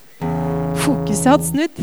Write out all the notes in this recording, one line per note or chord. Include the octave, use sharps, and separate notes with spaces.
E2 C#3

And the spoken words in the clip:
Fokuset hadde snudd.